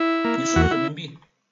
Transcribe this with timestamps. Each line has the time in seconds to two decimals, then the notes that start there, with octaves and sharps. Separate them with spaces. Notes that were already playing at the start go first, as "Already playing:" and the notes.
Already playing: E4
0.25 A#3
0.56 E2 F#4
0.71 E4